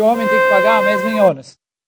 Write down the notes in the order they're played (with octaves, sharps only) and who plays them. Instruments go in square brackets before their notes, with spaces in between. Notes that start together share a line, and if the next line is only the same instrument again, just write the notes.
[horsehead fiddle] C5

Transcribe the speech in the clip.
o homem tem que pagar mesmo em ônus.